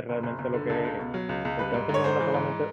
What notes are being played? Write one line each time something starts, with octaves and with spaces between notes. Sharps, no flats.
F#1
F#1
F#1
D3
C#2 A4
C#2
B2
F#3
C#2
C#2
G3 B4
G#2
G#2
C#5
G#2 C5
E3
G#2